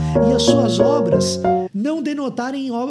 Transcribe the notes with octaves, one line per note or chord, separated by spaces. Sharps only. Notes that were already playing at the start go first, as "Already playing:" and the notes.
Already playing: D#2
A#3 C#5
A#2 C#5
A#3 C#5
F#2 C5
F#3 F5